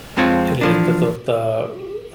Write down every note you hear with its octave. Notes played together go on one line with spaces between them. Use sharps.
F2 G#3 C4 F4 C#5
E3 F3 D4